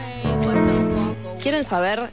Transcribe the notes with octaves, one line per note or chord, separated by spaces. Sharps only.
D2 A3
F3 D#4